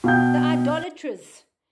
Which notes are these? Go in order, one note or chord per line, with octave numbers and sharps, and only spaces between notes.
B2 F5 G5 G6